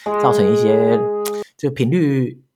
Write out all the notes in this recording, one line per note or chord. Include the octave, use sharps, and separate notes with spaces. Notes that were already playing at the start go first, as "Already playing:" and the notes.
G#3 G#4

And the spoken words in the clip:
造成一些就频率。